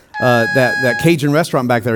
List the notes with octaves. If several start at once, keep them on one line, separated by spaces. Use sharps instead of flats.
G#5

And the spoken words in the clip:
uh, that, that Cajun restaurant back there.